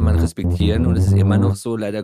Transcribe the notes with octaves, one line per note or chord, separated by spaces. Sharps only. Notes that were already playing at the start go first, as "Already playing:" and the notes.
Already playing: E2
F2
E2
E2
F2
F#2
G2